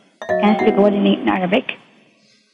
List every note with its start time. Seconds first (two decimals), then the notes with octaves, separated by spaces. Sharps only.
0.22 E5
0.29 F#3 D#5 F5
0.48 G5
0.59 B3 E4 G4 E5 F#5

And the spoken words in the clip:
can speak a word in Arabic.